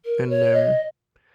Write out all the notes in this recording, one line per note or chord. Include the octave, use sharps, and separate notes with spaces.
A#4
C#5
D#5